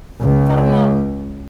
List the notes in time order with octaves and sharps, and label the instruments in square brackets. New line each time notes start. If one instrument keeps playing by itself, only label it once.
[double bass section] C#2